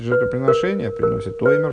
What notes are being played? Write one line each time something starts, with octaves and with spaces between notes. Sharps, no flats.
B4
A#4
A#4
B4